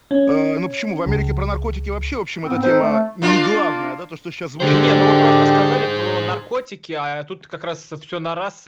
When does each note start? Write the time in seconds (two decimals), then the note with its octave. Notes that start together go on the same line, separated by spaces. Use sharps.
0.11 C#4
1.06 C#2
2.44 G#2 B3 C4
2.63 C4 D#4 A4 B4 C5
2.82 A3
3.22 A#3 D4 F4
4.60 D3 G4 G#4 C5